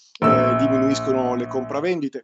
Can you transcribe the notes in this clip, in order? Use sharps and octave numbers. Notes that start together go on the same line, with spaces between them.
A#1 E6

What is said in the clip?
Eh, diminuiscono le compravendite.